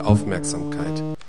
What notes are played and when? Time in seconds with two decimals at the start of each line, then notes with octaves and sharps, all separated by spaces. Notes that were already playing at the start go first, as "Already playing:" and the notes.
Already playing: D3
0.09 G#2
0.32 D#3
0.40 D3
0.78 D3
0.85 D#3